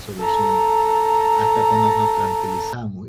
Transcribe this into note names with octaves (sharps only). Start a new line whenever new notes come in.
A4 A#5